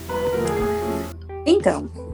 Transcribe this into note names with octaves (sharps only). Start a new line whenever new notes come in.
G2 B4
B4
D3 F3 A3 A#4
G#4
A2 G#4
F3 A3 C#4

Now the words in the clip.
Então,